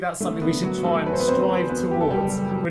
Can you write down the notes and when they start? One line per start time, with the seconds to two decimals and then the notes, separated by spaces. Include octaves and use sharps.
0.20 D3 A3
0.42 B3
0.49 D3
0.63 F#3 F#4
0.78 F#3
0.84 A3 A4
1.06 E2 B4
1.13 C5
1.20 B3 B4
1.27 C4 C5
1.34 D3
1.63 E2
1.70 B3 B4
1.91 F#2 G4
2.01 A4
2.10 G3 G4
2.20 F#1
2.49 F#3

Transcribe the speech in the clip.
that's something we should try and strive towards. We're